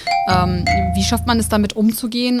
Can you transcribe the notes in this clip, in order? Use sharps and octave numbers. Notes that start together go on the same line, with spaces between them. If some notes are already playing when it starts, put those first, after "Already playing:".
F5 G5
D#2 G#2 C#7
E1 A1 E2 F5 B6 C#7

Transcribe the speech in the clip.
Ähm, wie schafft man es damit umzugehen?